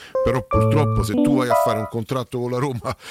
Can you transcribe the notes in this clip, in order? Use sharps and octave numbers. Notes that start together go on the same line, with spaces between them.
C5
A2 A4 C#5 D6
B3 D4
D5 E5 F5 B5 D#6